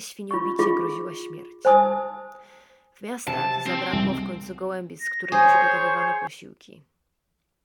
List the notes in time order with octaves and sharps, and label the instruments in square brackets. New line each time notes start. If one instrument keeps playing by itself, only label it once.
[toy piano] F4 C#6
F4 G#4
C5 G#5 A5 D#6
[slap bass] C3 [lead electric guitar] A5
[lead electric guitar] C4
[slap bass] C2 G#2
[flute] A#6
[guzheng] G#4 [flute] C5 [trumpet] C#5